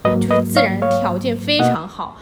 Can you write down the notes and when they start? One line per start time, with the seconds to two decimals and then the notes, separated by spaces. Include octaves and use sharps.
0.05 G#2 F#3 A#3 B4 D#5
0.31 B4 D#5
0.56 C#5 F5
0.82 C#5 F5
1.59 B2 A#3 D#5 F#5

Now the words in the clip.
就是自然条件非常好。